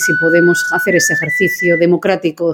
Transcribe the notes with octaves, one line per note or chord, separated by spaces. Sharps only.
F#6
B6
A6
C#7
B6
B6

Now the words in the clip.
si podemos hacer ese ejercicio democrático,